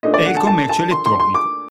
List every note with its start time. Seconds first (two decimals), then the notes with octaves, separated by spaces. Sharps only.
0.03 A#2 A3 D4 D#5
0.14 D5
0.25 F#5
0.37 A5
0.47 A5
0.69 A5
0.91 C6
1.06 C6
1.20 C6
1.34 D6